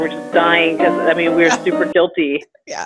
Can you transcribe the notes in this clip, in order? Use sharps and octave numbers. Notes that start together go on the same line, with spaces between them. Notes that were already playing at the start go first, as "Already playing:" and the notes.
Already playing: F#3 B3 D4
G#3 C4 D#4
F#3 B3 D4 F4
E3 A3 C4 D#4
F#3 A#3 D4 D#4